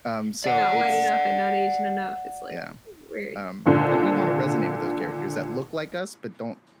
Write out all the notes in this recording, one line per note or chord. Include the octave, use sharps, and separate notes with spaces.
D5 F#5
G#1 A#2 D3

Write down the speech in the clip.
Um so not white it's enough and not Asian enough. It's like yeah. weird. um and we want to resonate with those characters that look like us but don't